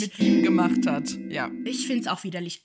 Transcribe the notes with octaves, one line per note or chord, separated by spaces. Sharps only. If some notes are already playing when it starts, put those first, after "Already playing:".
G3 B3 C4 D#4 E4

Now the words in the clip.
mit ihm gemacht hat. Ja. ich finde es auch widerlich.